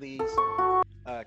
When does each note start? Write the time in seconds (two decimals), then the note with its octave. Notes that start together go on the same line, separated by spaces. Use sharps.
0.19 A4
0.38 C#6
0.58 F#4